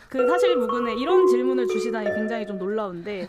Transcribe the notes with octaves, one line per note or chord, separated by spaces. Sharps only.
B4
A#4
C#6
F#4
A4
D#5